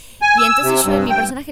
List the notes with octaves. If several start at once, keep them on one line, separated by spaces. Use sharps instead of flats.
G#5
E6
C3
G2
G5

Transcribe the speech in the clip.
Y entonces yo, mi personaje